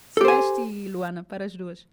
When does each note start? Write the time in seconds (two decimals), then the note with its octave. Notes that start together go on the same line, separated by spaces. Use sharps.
0.17 A4
0.21 G4
0.25 C5
0.28 G#5